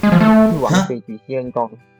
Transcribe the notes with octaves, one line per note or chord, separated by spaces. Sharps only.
G#3
F3
A3